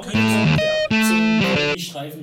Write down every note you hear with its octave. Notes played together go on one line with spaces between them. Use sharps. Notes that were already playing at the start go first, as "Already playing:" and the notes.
A2 A3
D#2
D#5
A3
G3 C5
A4 D5